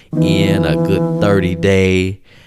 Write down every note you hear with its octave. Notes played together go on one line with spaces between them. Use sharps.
D#3 E3 B3 D#4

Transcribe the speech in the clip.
in a good 30 day,